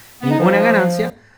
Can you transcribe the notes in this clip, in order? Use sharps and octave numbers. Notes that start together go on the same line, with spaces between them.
B3
D#4
F3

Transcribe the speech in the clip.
ninguna ganancia,